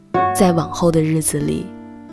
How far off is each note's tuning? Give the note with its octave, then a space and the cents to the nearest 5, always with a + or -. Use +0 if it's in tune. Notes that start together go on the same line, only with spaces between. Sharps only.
F#4 -10 C#5 +0